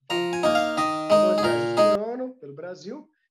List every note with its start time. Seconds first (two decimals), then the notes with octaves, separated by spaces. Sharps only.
0.10 F3 A#5
0.33 G#5
0.43 A#3 D#4
0.55 F5
0.77 D#3 D#5
1.10 G#3 D#4
1.38 G#4
1.43 A#2 A#4
1.77 G#3 D#4 G#4